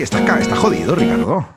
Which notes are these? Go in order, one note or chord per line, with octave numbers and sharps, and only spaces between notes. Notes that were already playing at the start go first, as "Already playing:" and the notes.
G#2 F#3 A#3 G#4
F#4
G#4
G#2 F#3 A#3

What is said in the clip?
Estás, estás jodido, Ricardo.